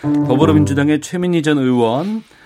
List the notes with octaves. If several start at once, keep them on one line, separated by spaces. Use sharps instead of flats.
D3
D3
G2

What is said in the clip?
더불어민주당의 최민희 전 의원,